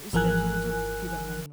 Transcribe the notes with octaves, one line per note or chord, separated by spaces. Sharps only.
G#1 E3 F3 A#4 G#5 F#6